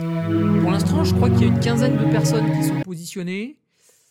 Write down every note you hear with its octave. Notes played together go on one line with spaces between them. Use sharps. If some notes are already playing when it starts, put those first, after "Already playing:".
Already playing: E3 E4
G#2 G#3
F#2 F#3
A#2 A#3
C#3 C#4
D#3 D#4